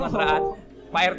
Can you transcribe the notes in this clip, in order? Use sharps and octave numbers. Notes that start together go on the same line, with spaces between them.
A2 G3 G4 A#4